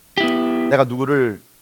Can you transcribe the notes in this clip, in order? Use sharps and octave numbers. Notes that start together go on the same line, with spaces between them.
B3 E4 G4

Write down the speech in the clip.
내가 누구를